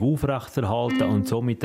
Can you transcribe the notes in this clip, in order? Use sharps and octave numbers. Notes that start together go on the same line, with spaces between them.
C4